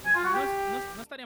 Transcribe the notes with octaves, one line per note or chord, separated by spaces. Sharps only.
G#5
F4
F#4
G4